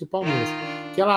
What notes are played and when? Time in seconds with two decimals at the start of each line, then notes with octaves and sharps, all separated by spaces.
0.21 D#3 D#4 F4
0.65 D4